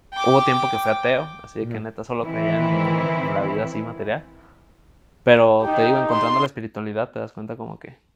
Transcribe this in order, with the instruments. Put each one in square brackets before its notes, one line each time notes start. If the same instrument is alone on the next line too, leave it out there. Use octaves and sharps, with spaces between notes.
[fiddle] G5 D6
[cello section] D#3 E3 C4 E4
[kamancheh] D#4 G4
C6